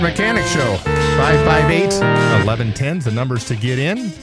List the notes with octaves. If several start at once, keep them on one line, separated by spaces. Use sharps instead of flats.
F3 C5
D2 A4 A#4
A3
G3
A#2 D#3 A#4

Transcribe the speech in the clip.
Mechanic Show. 558 1110 is the numbers to get in.